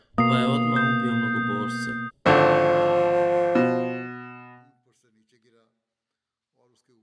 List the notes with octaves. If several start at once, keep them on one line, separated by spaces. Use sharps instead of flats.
B2 A#3 D#6 C7
G6
G#1 D3 F3
B2